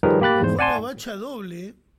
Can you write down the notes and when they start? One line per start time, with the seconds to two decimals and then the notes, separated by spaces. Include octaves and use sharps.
0.03 D#3 F3 G3 G#4 A#4 B4
0.21 A#3 G4 B5 F#6 A6
0.41 E2 G#2 C5
0.59 D5 F#5 G#5 A5 C6